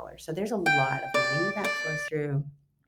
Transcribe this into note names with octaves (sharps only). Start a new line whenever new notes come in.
G5
D5
D5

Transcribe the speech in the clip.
So, there's a lot of money that flows through